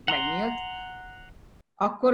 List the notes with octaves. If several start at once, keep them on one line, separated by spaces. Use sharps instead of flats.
F#5 A#5 C6